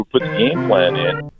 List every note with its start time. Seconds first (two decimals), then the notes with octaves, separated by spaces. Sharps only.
0.20 D#3 C5
0.55 C3 F4
0.72 G4
0.88 D3 G4
1.05 A#4